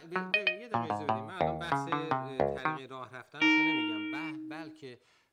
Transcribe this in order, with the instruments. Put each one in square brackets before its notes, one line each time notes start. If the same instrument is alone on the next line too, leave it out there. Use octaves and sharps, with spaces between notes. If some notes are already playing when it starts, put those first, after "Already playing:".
[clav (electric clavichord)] F#3
D#5
D#5
A#2
G#2
A2
D#2
C#3
D3
C3
C#2
D#3
[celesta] D#4 [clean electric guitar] A#4